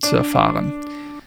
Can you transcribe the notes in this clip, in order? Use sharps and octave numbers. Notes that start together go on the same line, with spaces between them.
D4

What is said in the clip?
zu erfahren.